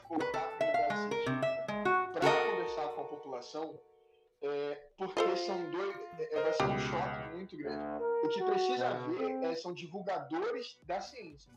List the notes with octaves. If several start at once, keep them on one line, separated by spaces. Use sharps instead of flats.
B4
A4
E5
F5
G#3
A#4
C3
E5
G#3
F#4
F#4 A4 A#4 D#5
F4 A4 C5 D#5
A#4 C5 D#5
C#2 B2 G4
D2
A#4
F#4
B2
C4